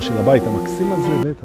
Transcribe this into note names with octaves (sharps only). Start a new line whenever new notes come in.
A#3 C4
F#3
F3
F3
F3 G3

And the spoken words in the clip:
של הבית המקסים הזה, ואת